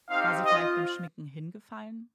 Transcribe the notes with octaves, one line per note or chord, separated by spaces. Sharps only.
C4 D#4 G4 F5
C4 F4 D#5